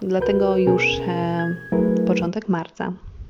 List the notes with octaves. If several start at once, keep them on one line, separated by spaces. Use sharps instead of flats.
C#2 F#4 A#4 B4 G6
B2 C#4 G#4 A#4 G#5
G#6
F#3 A3 E4 G#4 A#4 B4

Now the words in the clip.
Dlatego już e, początek marca,